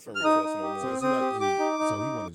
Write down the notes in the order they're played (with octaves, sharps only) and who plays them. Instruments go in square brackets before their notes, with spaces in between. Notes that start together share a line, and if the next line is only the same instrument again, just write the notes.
[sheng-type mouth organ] F6
D#4 D#6
D#4
G4
C4
C4 D#6
G4
G4 D6
D#4
D#4
D#4